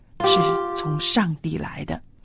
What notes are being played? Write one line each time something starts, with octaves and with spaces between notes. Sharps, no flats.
F4 G4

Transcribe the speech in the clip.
是从上帝来的。